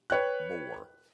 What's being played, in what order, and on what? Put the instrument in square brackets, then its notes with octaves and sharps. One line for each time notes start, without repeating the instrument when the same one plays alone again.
[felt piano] B4 C#5 G5 F#6